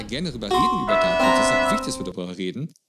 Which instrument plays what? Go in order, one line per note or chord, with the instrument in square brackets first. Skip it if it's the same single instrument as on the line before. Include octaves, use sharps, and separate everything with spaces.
[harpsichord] F#4 C6
[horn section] B3 D4 E5
[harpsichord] C4 A#5